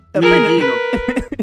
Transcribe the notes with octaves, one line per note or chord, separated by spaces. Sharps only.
G#4 A#4
A#4 B4